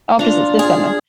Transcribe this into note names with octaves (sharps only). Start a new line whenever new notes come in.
D4 F4 A#5
G#4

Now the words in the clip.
Ja, precis, det stämmer.